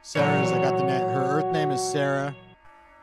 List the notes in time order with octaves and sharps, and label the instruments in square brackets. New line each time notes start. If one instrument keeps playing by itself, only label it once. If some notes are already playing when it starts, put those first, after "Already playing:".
[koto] A#2 E3 F#3 [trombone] F#4 [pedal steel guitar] C#5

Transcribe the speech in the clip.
Sarah's. I got the name. Her Earth name is Sarah.